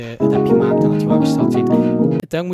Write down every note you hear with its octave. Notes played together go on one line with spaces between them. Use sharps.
C#3 G#3 E4
F#4
C#3 F#3 A#3 A#4
G#4
D#4
D#3 G#3
D#3 A#3 D#4
C#4
D#4
B2 G#3 E4
F#4
B2 F#3 A#3 D#4
C#3 E3 A#3